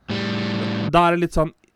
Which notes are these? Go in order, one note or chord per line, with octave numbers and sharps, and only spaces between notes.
A2 G3